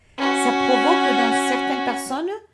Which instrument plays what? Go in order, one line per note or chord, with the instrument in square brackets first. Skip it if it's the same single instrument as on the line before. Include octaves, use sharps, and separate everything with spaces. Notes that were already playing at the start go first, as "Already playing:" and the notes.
[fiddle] C#4 F#4